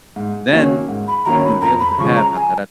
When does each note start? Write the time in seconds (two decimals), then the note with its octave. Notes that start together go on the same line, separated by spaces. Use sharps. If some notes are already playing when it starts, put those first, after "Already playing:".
0.16 G#2
0.53 D#3 F#3 A#3 C#4
0.88 G#2
1.08 B5
1.25 D#3 F#3 A#3 C#4 A#5
1.44 B5
1.62 F2 A#5
1.80 B5
1.98 C#3 F3 G#3 C#6
2.16 A#5
2.36 G#5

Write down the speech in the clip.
then he's going to be able to have hakarat.